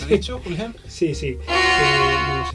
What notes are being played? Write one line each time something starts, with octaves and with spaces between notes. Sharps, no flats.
F4 F#4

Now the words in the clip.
Sí. dicho, Julián. Sí, sí, que nos